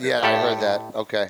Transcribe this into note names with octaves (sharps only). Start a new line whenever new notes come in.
A2 G4 A4 E5